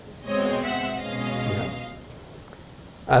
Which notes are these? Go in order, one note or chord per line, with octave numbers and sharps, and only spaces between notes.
B2 G#3 C4 C#5 D#5
E5 F#5
B2 G#3 C#4 D#5 F5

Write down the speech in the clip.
with righteous. Yeah. I